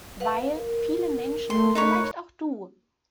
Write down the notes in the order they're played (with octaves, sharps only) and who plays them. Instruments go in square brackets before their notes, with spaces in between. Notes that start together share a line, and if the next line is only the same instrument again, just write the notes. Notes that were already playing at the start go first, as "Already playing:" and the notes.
[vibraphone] B4 F5 F#5
A#4
[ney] A3 [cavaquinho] C6
[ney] A3 [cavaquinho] D#4 B4 C#5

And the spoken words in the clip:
weil viele Menschen und vielleicht auch du